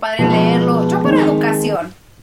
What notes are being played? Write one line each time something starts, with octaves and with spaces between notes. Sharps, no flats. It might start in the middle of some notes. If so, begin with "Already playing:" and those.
B2 F3 G#3 B3
D#3 G#3 C4